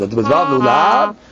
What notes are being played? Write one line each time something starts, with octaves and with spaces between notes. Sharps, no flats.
C#4
G#3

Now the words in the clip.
That the mitzvah lulav